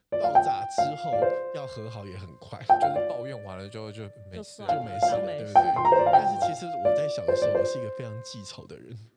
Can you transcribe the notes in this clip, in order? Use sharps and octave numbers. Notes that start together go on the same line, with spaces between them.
D5
F5
G5
F5
D5
C5
G5
F5
D5
F5
F5
D5
G5
C6
A#5
C5
D5
F5
G5
F5
D5
C5
D5
C5